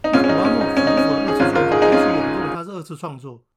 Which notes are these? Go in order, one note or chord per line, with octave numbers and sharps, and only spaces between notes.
D#4
A#1 G#2 G#3 C#4 F4
C#4
D#4
C#4
D#4
C#4
D#4
C#4
G#4
G#1 G#2 G#3 C#4 F4
F4 A#4
D#4 G#4
D#4 G#4
C#4 F4